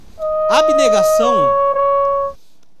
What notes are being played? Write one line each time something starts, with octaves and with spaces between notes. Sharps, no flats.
D#5
C#5
C#5